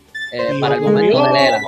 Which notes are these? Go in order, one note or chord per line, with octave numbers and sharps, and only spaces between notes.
A6
C5
G#4
G#3
C3
B6